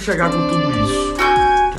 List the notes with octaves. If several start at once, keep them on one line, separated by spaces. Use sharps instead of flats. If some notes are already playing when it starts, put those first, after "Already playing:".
C4 D4 D5
G4
F#4 G#5 E6 G6 G#6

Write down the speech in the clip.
chegar com tudo isso? Que